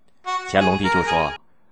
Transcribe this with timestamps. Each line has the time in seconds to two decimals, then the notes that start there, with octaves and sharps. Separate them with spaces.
0.26 F#4
0.60 G#4
0.84 A#4
1.07 G#4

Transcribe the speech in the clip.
乾隆帝就说